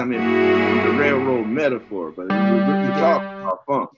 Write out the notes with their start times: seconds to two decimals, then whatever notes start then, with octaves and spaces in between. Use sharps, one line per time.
0.15 G2 A#3 E4 F#4 G#4
2.30 G3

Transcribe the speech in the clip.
I mean, the railroad metaphor, but we're, we're get- talking about funk.